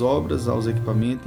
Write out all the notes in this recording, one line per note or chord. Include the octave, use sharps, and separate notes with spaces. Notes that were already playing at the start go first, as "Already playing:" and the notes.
F2
G#2
A#2
A#2